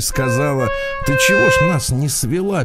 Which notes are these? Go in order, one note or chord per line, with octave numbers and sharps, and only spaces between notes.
C5
C#5
C5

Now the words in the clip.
сказала, ты чего ж нас не свела